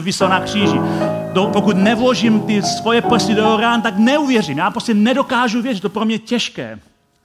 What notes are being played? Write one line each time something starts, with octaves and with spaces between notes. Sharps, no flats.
G#1
G#2 E3
A1 D#5
G2 D3 F3 A3
C#2 E5
C3 E3 G#3
G1 F5
G2 D#3 F#3 F#5
G#5